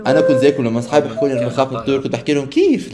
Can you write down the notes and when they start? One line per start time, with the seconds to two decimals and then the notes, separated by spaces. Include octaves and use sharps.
0.06 C5
1.17 E5
1.35 D5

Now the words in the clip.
أنا كنت زيكم لما أصحابي بيحكوا لي إنه بخاف من الطيور كنت بحكي لهم كيف؟